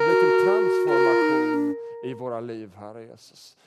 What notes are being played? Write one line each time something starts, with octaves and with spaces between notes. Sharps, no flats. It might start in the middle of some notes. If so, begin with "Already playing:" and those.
Already playing: A#4
F#4
F4 A#4
F#4
F4
D#4
D4